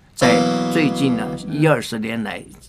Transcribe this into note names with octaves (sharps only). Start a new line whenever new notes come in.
B2 E3 F#3 A#3